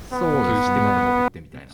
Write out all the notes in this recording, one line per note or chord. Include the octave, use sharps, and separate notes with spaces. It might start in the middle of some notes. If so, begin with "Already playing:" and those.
B3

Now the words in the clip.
呼吸してまた潜ってみたいな。